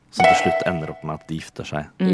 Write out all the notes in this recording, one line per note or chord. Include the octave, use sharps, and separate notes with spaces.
E5 F#5